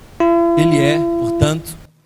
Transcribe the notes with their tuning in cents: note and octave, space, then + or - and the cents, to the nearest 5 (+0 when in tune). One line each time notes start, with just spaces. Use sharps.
E4 +45